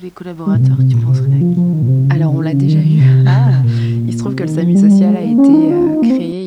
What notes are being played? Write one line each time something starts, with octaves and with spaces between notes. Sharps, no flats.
G3
A#2
C3
C3
A#2
C3
C#3
F3
F3
D#3
A#2
C3
C#3
D#3
C#3
D#3
C#3
D#3
D#3
C3
A#2
C3
D#3
F3
G3
G#3
G3
G#3
A#3
C#4
D#4
F4
D#4
A#3
C4